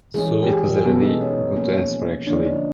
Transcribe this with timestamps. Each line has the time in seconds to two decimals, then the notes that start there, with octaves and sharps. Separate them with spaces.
0.14 E3 G#3 C#4 G#4
0.43 G4
0.50 G#4
0.85 B2 G#3 B3 A4
1.03 D#4
1.21 C#4
1.56 F3 A#3 C#4
2.27 D3 F3 A#3 C#4 D4
2.45 D#4